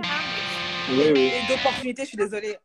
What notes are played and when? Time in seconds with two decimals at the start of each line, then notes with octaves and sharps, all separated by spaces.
0.04 F3 G3
1.16 C4 F4
1.56 C#2 B3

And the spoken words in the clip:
là, mais Oui, et, oui. et d'opportunités, je suis désolée.